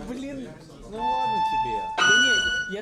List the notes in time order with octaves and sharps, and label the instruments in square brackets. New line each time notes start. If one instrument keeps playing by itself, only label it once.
[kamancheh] A5
F#6